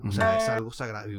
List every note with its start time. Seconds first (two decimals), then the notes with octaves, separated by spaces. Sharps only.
0.20 A3